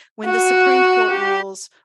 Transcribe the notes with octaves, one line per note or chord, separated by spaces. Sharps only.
F#4
G4